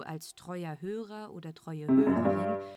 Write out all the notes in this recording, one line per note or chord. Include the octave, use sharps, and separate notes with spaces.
C3
C#3
F#2
A#2
G2